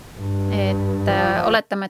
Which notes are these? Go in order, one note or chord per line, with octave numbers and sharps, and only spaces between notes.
G2
F3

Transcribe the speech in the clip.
et äh, oletame,